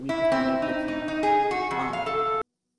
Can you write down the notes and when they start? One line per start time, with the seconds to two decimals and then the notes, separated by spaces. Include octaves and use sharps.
0.09 E4
0.32 C4
0.62 D#4
0.88 D#4
1.08 D#4
1.23 G#4
1.51 F#4
1.71 F2
1.93 F5
2.06 A4